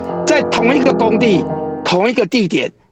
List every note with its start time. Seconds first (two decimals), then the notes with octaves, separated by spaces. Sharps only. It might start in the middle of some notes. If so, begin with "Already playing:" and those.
Already playing: F1
0.09 F2
0.24 F3
0.40 F1
0.56 F3
0.72 F3
0.87 G#3
1.03 F2
1.19 D#3
1.34 D#3
1.50 D#3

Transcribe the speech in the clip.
在同一个工地、同一个地点，